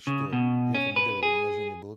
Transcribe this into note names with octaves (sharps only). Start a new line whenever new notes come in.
C#3
B2
C#4
B4
G#4